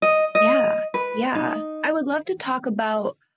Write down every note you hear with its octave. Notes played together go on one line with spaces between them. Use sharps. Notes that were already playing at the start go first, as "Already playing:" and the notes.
D#5
D#5
B4
D#4